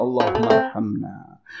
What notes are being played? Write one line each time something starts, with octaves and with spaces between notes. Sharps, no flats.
F3
F#3
A3
A#3
A3 C4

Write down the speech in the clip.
اللهم ارحمنا.